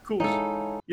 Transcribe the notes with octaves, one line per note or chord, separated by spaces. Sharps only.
G#3 D#4 E4 A4 C#5 F5 G#5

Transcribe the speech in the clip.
cause. Il